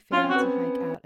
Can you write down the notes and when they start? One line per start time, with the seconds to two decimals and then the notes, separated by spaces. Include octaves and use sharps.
0.12 C#4 F4
0.24 C4
0.30 F#4
0.36 B3